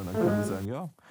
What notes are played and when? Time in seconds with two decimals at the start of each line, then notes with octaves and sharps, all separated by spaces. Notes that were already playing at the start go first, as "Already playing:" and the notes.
0.14 A3
0.21 F3
0.27 G#3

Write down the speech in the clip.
Und dann können die sagen, ja,